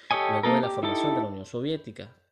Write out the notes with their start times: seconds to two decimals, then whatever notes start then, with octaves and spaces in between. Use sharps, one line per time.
0.11 G4 A4 C#5 D#5 G#5
0.43 A#3 D#4 A4 A#4
0.63 G4
0.83 D#4 E4 G4 A4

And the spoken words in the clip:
luego de la formación de la Unión Soviética.